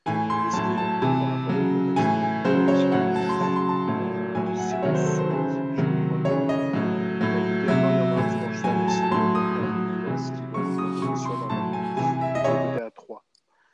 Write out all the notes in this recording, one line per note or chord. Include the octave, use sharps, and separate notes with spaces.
A2 E3 G#5
C6
A2 F#3 A5
A5
C3 E3
C#3 F#3
A2 E3 G#5
C#3 F#3 C5
C#5
A2 F#3 F#5
A5
C6
C#3 F#3 A5
C6
A5
A2 F#3
A2 F#3 G#5
G#5
F#5
E5
C3 D#3 F#3 C#5
C5
A4
C5
C#3 E3 C5
C3 D#3 F#3
C#3 E3 C#5
D#5
A2 F#3
A2 F#3
C3 F#3 E5
A2 E3
A2 F#3 G#5
A5
A5
A2 F#3 C6
D#6
A2 F#3
C3 E3
C#3 F#3 C#6
D#6
C3 E3 C#6
C6
A2 F#3 A5
G#5
C3 E3 G#5
E5
D#5
C3 E3 C#5